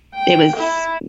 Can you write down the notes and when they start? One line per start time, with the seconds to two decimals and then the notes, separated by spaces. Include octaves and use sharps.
0.15 G5
0.57 E4